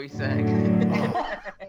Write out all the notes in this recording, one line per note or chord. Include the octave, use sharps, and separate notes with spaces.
F#2 A2 D3 F#3